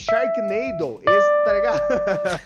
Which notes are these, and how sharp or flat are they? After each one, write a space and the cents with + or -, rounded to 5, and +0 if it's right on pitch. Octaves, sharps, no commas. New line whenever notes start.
E5 +5
D5 +10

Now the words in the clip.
Sharknado, esse, tá ligado?